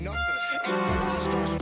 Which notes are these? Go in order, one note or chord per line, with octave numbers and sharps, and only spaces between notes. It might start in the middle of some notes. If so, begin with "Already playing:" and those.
F5
F3 G3 D4 F#4 C5
E3 G3